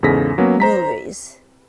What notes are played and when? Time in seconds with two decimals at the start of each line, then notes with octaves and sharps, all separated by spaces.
0.03 E2 G#2 C#3 A4 A#6 B6
0.38 F#3 A#3 B3 C#4
0.60 C5 A#5 B6